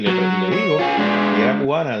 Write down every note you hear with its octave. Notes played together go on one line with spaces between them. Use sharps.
F#3
C#5
F4 G#4
G#3 D4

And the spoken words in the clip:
le, y le digo, ella era cubana,